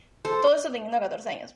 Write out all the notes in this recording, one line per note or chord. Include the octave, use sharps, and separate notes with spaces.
A4 C5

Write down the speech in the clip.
todo eso teniendo 14 años.